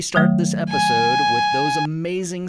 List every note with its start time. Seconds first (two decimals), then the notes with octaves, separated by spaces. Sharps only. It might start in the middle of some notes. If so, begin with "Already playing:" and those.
0.15 D#3 F#3 A3
0.70 G#5